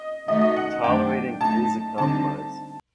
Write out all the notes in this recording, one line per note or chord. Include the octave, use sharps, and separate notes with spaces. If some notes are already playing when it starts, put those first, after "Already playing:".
Already playing: D#5
D#3 A3 D#4 F#4 D#5
D#5
F#5
F#2 D#3 A3 D4 G5
A2 A3 D#4 A5
D3 G3 C4 D#4 A5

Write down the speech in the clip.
tolerating is a compromise.